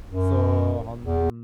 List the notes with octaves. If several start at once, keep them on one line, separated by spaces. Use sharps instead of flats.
F#2
E2